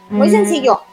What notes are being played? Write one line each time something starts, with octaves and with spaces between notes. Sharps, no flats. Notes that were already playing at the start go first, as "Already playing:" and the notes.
G#3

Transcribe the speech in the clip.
muy sencillo.